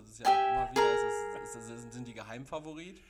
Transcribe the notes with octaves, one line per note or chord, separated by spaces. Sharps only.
G4 E5 G5 G#5
G#4 A#4 A#5